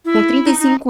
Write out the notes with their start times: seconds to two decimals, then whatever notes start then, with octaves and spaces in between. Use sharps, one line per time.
0.05 E4
0.46 D#4
0.59 D#4